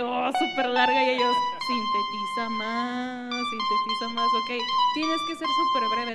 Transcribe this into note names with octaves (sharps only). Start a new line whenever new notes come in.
F#5
A5
B5
C6
D6
C6
C6
C6
B5
C6
B5
D6
C6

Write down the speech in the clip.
oh, súper larga y ellos, sintetiza más, sintetiza más, ok. Tienes que ser súper breve,